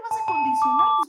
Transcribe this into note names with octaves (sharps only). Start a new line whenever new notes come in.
A5
A5
A5
D6
D6